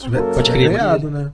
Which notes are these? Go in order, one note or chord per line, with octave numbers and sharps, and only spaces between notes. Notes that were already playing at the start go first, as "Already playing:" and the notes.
F#2 F#3 A#3 A4 A#4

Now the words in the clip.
Tiver, Pode crer. ganhado, né?